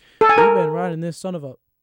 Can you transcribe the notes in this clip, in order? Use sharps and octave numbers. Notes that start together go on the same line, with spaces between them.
A4
G#5
A#4